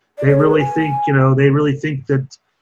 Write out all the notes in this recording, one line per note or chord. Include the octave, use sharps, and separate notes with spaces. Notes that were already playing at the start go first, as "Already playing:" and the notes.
D5
C#5
G#4
B4
G#5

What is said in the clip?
they really think you know they really think that